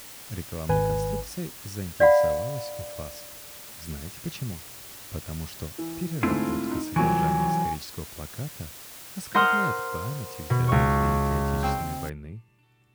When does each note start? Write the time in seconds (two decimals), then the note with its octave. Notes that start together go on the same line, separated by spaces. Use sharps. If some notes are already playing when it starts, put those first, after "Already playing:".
0.69 G#1 B4 G#5
2.00 D5 F5 F#5 B5
5.78 E3
6.23 G#2 D3 A3 C4 E4 F4
6.71 D#4
6.96 C2 A#2 E3 F#3 G#5 C#6
9.34 A#4 C5 F#5 C6 D#6 F6
10.50 B2
10.67 C#2 C#6
11.63 C4